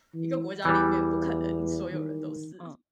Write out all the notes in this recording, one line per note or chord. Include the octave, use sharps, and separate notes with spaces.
E3
E2 E3 G3
D#3